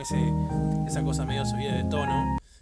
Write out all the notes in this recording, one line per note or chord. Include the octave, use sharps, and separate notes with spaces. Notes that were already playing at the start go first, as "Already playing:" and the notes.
Already playing: A#5
D#2 D#3 G3
C2 C3 D#3 G#3 G5
C#2 C3 D#3
C2 A#2 G#3 G#5
F2 C3 F3 G#3
G#5
C#2 C3 F3 A#5